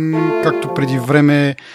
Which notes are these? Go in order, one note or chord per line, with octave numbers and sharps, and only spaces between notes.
A3 F4
A3
G3
F3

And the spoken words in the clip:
както преди време